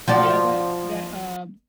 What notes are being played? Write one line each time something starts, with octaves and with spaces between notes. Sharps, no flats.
F3 F#4 D5